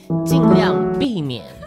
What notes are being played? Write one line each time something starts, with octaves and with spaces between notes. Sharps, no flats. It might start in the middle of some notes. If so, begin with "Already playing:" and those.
E3
E3
A3
F#3